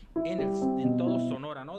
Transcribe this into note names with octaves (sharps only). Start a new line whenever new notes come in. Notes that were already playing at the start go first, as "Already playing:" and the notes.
E4
G3
C4
B2
E4